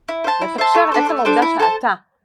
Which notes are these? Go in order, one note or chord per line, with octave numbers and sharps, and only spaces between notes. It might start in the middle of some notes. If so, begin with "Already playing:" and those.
E4
C5 E5 A5
E4
C5 E5 A5
A3
D4 A4 C5
A3
D4 A4 C5
E4
A4 C5 A5